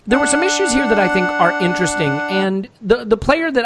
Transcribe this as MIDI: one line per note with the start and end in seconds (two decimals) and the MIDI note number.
0.11 2.43 62
0.11 2.43 78